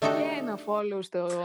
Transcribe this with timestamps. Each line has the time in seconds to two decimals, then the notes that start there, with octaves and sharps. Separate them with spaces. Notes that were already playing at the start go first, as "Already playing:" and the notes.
0.02 A3 D4 D#4 F#4 G4 A4